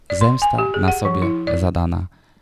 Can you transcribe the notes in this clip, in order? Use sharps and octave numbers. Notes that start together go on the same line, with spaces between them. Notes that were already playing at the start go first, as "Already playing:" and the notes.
D5
C6
G#5
G4
G#4
F#5
F3
E4
D5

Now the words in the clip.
Zemsta na sobie zadana,